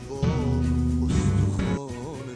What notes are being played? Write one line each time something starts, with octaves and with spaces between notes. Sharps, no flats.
D#2 B2 B3
C#2 G2 D3 F#3
F1 F#2 F#3 C#4